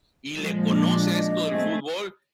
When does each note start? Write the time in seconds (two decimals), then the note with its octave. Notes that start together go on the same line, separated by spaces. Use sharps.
0.34 A#2 F3 G#3
0.70 D4
1.13 D#5
1.48 A3 C4 G#4